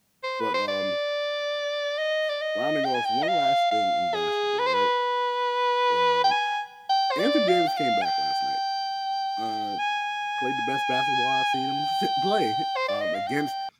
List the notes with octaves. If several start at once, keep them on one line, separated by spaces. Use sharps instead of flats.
C5
B4
C5
D5
D#5
D5
D#5
G5
G#5
G5
D#5
F5
F5
G#4
B4
C5
B4
G5
G#5
G5
C5
D5
F5
G5
F5
G#5
G5
G#5
G5
C5
D5
D#5
F5
G5